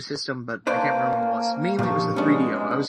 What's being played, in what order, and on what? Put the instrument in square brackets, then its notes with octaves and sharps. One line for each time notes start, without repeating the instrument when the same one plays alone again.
[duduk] A#3 [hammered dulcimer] C#4 A5 [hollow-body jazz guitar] B4 C5 D5
[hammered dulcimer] G2 D#4 C#6 [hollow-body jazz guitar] A#2 F3
[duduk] G#3 [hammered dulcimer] B3 G#4 [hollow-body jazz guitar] C#4 D4
[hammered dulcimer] F#5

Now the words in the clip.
system, but I can't remember what it was. Mainly it was the 3DO. I was